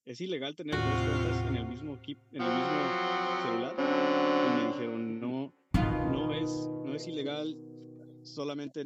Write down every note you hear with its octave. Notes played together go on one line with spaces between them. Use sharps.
D#2 A2 C3 F4 F#4
F3 F#3 C4 F#5
D3 F#3 C4 C#4
B2 D#3 D#4 F4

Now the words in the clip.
es ilegal tener dos cuentas en el mismo en el mismo celular? Y me dijeron, no, no es, no es ilegal, solamente